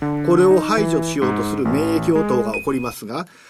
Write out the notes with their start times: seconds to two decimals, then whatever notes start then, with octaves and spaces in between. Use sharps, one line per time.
0.02 D3
0.51 D#4
0.77 E3
1.22 G#2
1.65 A1
2.15 G#3
2.54 D#7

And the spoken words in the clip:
これを排除しようとする免疫応答が起こりますが、